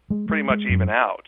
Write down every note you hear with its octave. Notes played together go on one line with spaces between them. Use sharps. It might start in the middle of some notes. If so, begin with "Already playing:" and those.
G#3
G#3
G#3
F#2